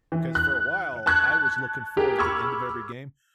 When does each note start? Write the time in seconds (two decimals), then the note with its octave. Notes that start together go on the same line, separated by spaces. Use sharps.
0.12 E3
0.35 F#6
1.06 A5 C#6 F#6 G#6
1.97 G4 G#4 A#4
2.19 B5 C#6 D6 E6 F6 G#6